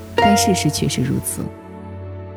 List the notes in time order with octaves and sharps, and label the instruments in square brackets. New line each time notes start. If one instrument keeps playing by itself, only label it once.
[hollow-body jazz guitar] A#4 F5